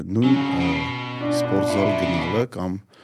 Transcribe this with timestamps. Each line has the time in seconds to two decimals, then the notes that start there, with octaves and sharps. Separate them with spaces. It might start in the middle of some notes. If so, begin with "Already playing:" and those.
0.24 F#3 C#4
0.36 C#3
0.48 B2
0.60 C#3
0.72 B2
1.20 D4
1.45 D4
1.69 A#2 E4
1.86 B2
2.02 C#3
2.18 B2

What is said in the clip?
նույն սպորտզալ գնալը կամ